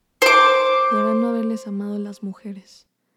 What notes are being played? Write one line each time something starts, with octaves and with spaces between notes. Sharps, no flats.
C5 D6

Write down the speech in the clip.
Podrán no haberles amado las mujeres,